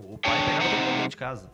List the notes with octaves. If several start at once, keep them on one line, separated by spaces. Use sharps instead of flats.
E2 D4 G#4 C#5 G5
C3 D#4 C5 F#5